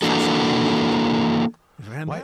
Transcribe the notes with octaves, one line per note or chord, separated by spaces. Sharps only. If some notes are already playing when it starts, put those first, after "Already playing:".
E3 A#3 D4 F#4 A4